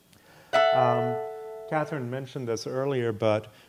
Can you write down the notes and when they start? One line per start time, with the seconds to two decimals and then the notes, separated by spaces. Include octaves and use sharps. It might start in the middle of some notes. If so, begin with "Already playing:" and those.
0.53 A4 E5 F#5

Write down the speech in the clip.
Um, Catherine mentioned this earlier, but